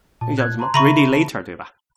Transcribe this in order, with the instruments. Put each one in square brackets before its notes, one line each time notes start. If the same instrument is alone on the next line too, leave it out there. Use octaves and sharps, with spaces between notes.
[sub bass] A#2 [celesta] A5
[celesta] F#6 G#6
A5 A#5 C6
[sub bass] C#3 [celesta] E5 A#6 D#7 [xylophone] A#5 B5 C#6
[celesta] A5